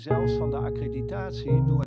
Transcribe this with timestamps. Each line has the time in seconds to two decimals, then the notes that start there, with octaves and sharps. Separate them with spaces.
0.10 C2 A#2 G#4
1.48 C2 C3 D#3 A#4